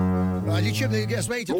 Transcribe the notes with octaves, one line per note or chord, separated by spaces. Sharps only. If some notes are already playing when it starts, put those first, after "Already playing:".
Already playing: F#2
G#2
A2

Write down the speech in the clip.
А, лечебные грязи, смотрите, Ну.